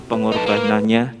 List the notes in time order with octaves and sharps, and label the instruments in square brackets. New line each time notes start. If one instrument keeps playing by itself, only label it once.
[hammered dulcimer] B4
[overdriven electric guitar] D#4 A4
A#3